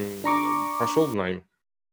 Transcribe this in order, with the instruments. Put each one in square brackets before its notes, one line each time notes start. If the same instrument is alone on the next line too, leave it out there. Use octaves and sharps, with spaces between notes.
[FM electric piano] D4 A#5 C#6 D6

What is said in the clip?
пошел в найм,